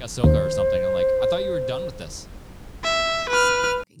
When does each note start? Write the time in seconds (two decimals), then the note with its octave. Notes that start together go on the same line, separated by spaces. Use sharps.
0.24 D#2 C5
2.84 E5
3.29 B4 F6